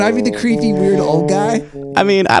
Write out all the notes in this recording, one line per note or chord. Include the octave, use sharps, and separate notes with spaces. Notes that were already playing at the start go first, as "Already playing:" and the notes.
Already playing: G#2
D3
D3
C#3